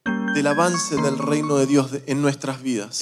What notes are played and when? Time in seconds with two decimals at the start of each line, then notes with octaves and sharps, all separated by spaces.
0.06 G3 A#3 C#4 G6
0.28 G6
0.51 G#6
0.74 C#6
0.97 D#3 A#3 C#4 C6
1.20 C#6
1.43 C#6